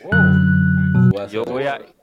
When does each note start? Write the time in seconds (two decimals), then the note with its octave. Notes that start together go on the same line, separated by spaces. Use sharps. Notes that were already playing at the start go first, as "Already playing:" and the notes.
0.12 F#2 D3 F#3 F#6
0.95 B2 F#3